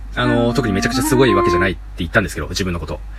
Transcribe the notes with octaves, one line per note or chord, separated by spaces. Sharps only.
D4
C4
A#3
C4
D#4
D4
D#4
F4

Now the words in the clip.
あの、特にめちゃくちゃすごいわけじゃないって言ったんですけど、自分のこと。